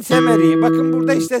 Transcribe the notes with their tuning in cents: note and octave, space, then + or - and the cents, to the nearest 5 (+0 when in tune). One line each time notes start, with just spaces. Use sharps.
E3 -25